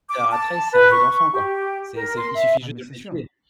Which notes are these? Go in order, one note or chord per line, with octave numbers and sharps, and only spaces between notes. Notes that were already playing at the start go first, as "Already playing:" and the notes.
D6
A5
B4
C#6
G4
A#4
C6
E5